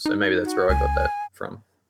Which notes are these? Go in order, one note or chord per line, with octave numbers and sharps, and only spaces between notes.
D#4
F#4
C#2 G#5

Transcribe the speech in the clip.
So maybe that's where I got that from.